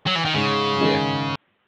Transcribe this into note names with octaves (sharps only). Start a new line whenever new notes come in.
F#3
E3
D#3
G#2 C#3
D#3 G#3 C#4